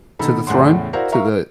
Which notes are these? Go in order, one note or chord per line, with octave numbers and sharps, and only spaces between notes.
B2 D#3 D#4 A4 B5
E2 A2 C#3 F#5 C6
E4 F#4 A#4 C5 D5 F5
A#4 E5 F5 A#5 C#6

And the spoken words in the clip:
to the throne, to the